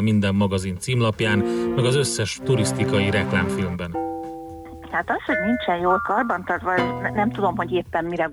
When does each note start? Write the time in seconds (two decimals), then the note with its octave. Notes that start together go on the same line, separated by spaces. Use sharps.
1.21 F3 A#3
2.35 C3 G3
3.94 E4 B4 G5
5.31 D#5 F#6 A6 C7
5.87 D6 F6
6.77 B2 B3 F5 B5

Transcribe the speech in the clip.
minden magazin címlapján, meg az összes turisztikai reklámfilmben? Tehát az, hogy nincsen jól karbantartva, ez ne- nem tudom, hogy éppen mire